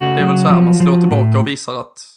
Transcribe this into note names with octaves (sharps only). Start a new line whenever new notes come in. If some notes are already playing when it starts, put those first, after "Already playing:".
Already playing: C#3 A3 F#4
F#3
F3
F3
A2